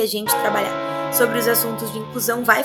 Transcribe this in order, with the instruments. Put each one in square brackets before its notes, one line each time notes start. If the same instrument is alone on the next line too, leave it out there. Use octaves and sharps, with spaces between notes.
[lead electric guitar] D2 D3 [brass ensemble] C#4 D#4 E4 [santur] A#4 C5 G#5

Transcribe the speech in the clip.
a gente trabalhar sobre os assuntos de inclusão vai